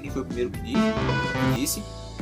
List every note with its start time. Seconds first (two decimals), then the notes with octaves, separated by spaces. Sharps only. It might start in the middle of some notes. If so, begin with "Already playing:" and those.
0.75 A3
0.97 C2
1.09 B4
1.35 C3